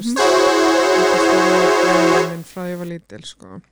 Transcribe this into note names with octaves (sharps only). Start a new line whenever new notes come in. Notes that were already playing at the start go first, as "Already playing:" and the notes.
E4 F#4 G#4 C5 C#5